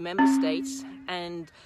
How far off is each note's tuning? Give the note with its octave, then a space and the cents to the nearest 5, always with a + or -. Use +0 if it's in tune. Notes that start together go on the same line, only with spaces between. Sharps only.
C#4 -45